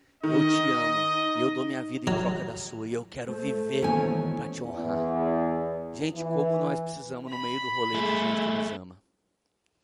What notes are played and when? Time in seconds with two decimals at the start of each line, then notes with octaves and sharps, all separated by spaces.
0.24 D#3 D#4 D#5
2.07 F#3
3.26 A3 C5
3.82 D#2 B2 E3 C#4 G#5
4.65 E2
6.15 E3
7.27 B5
7.94 A3 G#4